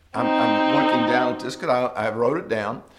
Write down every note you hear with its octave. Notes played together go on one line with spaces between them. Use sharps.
C4 D#4